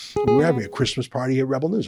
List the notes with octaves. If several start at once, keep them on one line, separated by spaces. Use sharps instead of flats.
G#4
G#4
B3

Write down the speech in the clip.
We're having a Christmas party at Rebel News.